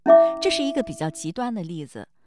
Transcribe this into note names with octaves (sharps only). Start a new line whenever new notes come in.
C#4 E4 E5 D6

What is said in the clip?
这是一个比较极端的例子。